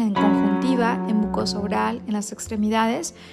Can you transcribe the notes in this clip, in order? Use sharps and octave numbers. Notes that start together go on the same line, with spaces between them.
F#2 F#3 C#4 B5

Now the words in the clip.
en conjuntiva, en mucosa oral, en las extremidades.